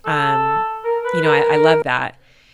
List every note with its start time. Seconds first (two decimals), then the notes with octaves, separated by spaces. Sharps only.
0.05 A4
0.84 A#4
1.05 B4
1.23 A#4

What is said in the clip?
Um, you know, I, I love that.